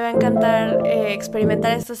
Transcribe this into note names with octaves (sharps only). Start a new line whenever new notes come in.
A2 E3 A3 C5
E5
E5
D5
C5
D5
G2 E3 A3